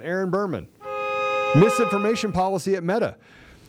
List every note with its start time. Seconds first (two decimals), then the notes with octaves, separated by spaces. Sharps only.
0.83 G#4 C5 D#6